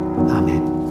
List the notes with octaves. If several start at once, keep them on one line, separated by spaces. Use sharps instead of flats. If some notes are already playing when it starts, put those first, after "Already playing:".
Already playing: E2 D#3 F#3
E2 D#3 F#3